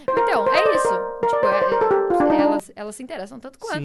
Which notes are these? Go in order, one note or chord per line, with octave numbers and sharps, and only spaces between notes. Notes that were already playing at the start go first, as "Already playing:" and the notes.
C5
A#4
A#4
C5
D#5
D5
C5
A#4
A#4
D5
C5
D5
C5
A#4
A4
G4
F4
D4
D#4
D4